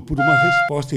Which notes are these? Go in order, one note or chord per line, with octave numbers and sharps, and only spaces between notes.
F5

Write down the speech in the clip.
por uma resposta.